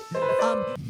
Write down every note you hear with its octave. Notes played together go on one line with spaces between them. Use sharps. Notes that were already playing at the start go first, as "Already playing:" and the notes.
Already playing: A4
C5
B4
C5
D5